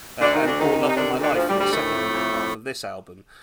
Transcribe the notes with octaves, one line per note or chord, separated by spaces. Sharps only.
D2 D3 D4
D#3 D#4
D2
D3 D4
C3 D#3 D#4
C3
D#4
D3 D#3 D4
D2
D3 D4
D2 F3
G3
D2
G3
A2 D#3 A3
F2
F2
F2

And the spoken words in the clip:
uh, and or love of my life from the second half of this album